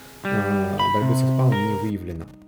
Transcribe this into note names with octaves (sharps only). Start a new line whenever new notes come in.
G3
B5
C3
A#4